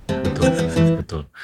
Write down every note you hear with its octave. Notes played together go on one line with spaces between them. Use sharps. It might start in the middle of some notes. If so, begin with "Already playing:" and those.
C3 A3
D2 B3
E3 C4
E2 B3
E3 A3